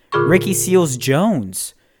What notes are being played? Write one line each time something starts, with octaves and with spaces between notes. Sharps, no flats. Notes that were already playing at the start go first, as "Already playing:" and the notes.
A#2 D3 F4 G#4 B5 C#6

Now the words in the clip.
Ricky Seals Jones,